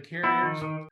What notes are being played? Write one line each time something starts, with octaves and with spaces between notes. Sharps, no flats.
B3 E4
D#3
D#3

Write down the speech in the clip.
carriers